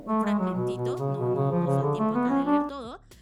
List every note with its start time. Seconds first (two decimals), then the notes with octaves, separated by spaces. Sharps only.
0.08 A3
0.24 G#3
0.39 F#3
0.55 B2
0.76 B2
0.98 C#3
1.19 B2
1.35 C#3
1.51 F3
1.66 C#3
1.82 D3
1.98 A3
2.14 B3
2.30 C#4
2.46 D4